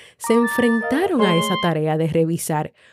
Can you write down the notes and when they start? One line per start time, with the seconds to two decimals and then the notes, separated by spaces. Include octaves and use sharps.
0.24 A#5 D6
0.43 A6
0.81 A#4 D#5 F5
1.19 G#3 A3 C#5 C6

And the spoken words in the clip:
se enfrentaron a esa tarea de revisar